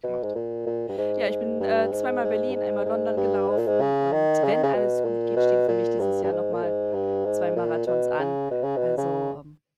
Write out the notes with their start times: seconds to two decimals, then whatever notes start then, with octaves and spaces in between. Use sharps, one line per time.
0.04 B2
0.23 G#2
0.36 A#2
0.67 A#2
0.89 G2
0.98 G#2
1.30 G#2
1.60 G2
1.92 G#2
2.24 G#2
2.50 G2
2.55 G#2
2.86 G#2
3.17 G2
3.48 G#2
3.58 A#2
3.67 G#2
3.81 C#3
4.12 D#3
4.43 C#3
4.52 D#3
4.63 C#3
4.74 B2
5.05 A#2
5.36 B2
5.68 A#2
6.00 G2
6.24 G2
6.31 G#2
6.53 A#2
6.63 G#2
6.93 G2
7.25 G#2
7.56 A#2
7.87 B2
8.19 C#3
8.51 B2
8.63 C#3
8.77 B2
8.98 C#3